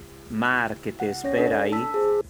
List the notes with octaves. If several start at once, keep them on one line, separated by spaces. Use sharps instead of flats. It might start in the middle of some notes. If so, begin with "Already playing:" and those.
F#5
C#4 C#5 A#6
D4 A4
A5 E6 B6
G#4 C5